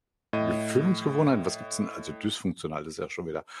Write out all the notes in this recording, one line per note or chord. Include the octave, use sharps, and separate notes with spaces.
A2 D#5 D#7